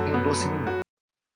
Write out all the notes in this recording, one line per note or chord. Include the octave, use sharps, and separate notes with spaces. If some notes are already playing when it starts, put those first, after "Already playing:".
Already playing: F#2 A3 F#4 A4
B3
F#3
F#4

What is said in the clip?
tenho doce nenhum.